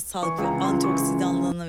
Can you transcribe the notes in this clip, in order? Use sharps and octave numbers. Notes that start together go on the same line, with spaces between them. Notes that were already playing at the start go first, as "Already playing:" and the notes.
E3 C#6
C#2
A#5
C#3
C#2 C6
E3 C#6
C#2
C#3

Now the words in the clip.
sağlık ve antioksidanlığını